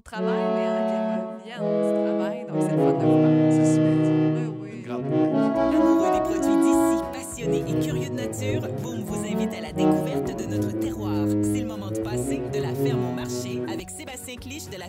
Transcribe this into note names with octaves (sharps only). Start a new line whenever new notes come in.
F#3 A3
E3 G#3
D#3 F#3
D#3
C#3 E3
B2 D#3
B2
C#3
B2 D#3
A3 C#4
C#4 E4
D#4
C#4 E4
D#4 F#4
E4
F#4
C#4 E4
C#3 E3
B2 D#3
B2
A2
G#2
B2
A2
C#3
A2
B2
E3 G#3
F#3 A3
D#3 F#3
C#3
B2
A2
G#2
B2
A2
G#2
G#2
A2
B2
C#3
B2
C#3
B2
C#3
B2
B2
B2
A2